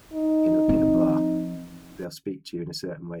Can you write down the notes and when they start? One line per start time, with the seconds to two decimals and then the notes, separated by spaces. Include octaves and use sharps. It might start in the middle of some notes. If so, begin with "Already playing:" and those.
0.13 D#4
0.68 F3 C4